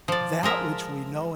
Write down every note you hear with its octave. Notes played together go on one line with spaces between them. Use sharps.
F3 D5
F3 G#3 A#4 E5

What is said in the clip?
that which we know